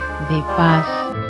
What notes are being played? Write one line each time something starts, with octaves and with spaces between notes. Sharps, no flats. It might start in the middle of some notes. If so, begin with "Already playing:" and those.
Already playing: C5
G#3
F4
G3 D5
D#4 E5
C4 D#5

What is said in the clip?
de paz,